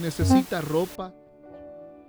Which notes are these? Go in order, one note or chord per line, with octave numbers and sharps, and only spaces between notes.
F#2
C4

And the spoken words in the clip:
necesita ropa?